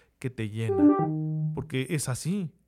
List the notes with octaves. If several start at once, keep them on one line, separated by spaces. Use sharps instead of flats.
G4
D4
G4
D#3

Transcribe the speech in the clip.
que te llena, porque es así.